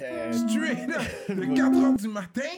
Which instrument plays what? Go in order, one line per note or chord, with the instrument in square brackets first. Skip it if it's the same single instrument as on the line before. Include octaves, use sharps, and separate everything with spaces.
[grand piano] E4
[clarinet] A#3
A3
B3
C4
[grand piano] E4
F4